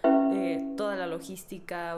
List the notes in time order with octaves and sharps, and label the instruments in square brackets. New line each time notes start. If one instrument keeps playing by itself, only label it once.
[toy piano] C#4 E4 G4 B4 E5